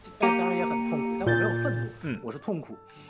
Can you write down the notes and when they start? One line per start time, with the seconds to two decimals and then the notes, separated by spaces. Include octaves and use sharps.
0.22 A#3 G4 A#5 C#7 D#7
1.26 A#2 G6 A6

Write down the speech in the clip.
但当然也很痛苦，但我没有愤怒，嗯，我是痛苦。